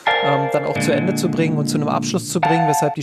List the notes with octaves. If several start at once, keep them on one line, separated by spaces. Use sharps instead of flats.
A#4 C5 D5 F5 G#5 A5
A#2 D3 G#3
F5 F#5 A5